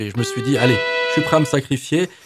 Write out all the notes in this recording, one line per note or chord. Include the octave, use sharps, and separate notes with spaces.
G4
B4 E5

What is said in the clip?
Et je me suis dit, allez, je suis prêt à me sacrifier,